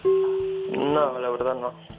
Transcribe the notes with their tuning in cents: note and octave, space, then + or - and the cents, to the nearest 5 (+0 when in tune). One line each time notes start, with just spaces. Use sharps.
G4 -40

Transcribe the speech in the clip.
No, la verdad no.